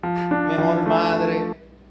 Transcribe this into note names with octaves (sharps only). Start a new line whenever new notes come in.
F3
D4
F3
A3
F3